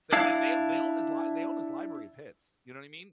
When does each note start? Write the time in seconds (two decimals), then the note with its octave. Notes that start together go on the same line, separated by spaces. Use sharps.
0.13 D4 E4 F5